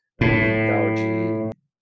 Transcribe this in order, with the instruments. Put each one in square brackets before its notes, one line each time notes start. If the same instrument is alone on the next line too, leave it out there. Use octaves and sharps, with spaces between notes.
[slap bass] A2